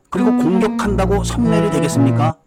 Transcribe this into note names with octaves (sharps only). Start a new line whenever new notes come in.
B3
A#3
A#1
E3
A#2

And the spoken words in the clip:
그리고 공격한다고 선멸이 되겠습니까?